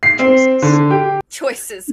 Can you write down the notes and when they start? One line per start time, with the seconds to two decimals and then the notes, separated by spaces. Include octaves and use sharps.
0.03 C7
0.19 C4
0.62 D3
0.91 G4